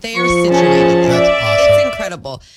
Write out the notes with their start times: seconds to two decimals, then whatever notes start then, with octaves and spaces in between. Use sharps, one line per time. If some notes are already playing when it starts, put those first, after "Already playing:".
0.15 F3 C#6
0.48 C#4 G#4 A5
1.10 D5 E5